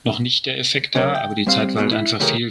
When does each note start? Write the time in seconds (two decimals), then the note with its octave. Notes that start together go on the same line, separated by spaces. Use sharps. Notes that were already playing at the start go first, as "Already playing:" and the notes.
0.95 C#3 F#3 C#4 D4 A#4 C#5
1.15 G5
1.47 G3 C4 F5
1.77 B2 E3 B3 G#4 C#5
1.92 E4
2.20 C#3 E3 A3 G4 G#4 A#4